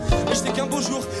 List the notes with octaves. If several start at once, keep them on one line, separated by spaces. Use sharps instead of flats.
D4 F4 B4
D4 A#4 C#5
C#3 A3
E4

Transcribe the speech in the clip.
Mais je sais qu'un beau jour,